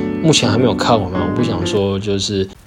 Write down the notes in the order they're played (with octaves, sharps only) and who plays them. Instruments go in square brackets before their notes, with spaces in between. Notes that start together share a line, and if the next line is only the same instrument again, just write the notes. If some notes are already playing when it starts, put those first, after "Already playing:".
Already playing: [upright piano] G2 D3 F#3 B3 D4 [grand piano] A3
[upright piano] G2 D3 F#3 B3 D4
[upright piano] G2 D3 F#3 B3 D4 [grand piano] G#3
[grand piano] E3
F3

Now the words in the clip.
目前还没有看完嘛，我不想说就是